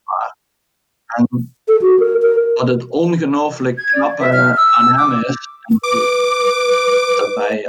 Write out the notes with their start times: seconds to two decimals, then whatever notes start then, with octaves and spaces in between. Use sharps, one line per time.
1.68 A4
1.82 F#4
1.99 A#4
2.22 A#4
3.77 G#6
3.93 D5
4.19 E5
4.33 F6
4.57 E6
4.97 D6
5.83 B4 D6